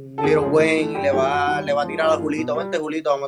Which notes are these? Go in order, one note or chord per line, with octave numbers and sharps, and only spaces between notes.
A4
E2 G#4
C#3 F3 G#3
A2
E3 A3
G2 G4
D#3 F#3 A3 G4
F#2 F#4
D#3 G3
A#2
F3 G#3
G2 F4
E3 A3
B2
G3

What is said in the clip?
Little Wayne y le va, le va a tirar a Julito, vente Julito, vamos a